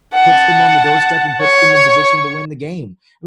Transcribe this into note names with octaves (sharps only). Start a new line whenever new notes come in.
F#5 A5
C#5 C#6